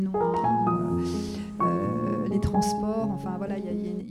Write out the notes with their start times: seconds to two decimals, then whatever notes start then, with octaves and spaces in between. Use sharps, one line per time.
0.14 G#4
0.20 F3 A#4
0.34 A#5
0.43 A#2 G#5
0.66 F3 D#6
0.90 F2
1.14 G#3
1.36 G#3
1.60 F3 C#6
1.84 A#2
2.06 G#3
2.31 G#3
2.53 G#3 G#5
2.78 G#3
3.00 C#3
3.23 G#3
3.48 G#3
3.70 G#3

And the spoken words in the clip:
noirs, les transports. Enfin, voilà, il y,